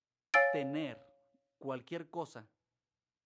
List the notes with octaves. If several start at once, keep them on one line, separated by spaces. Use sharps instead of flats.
C#5 F5 G#5 E6 A6 D7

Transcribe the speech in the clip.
tener cualquier cosa,